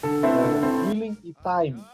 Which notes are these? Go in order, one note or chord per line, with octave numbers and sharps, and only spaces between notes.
D3 A4
A3 C4 E4 B4
D3 A4
A3 C4 E4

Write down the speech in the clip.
É, feeling e time.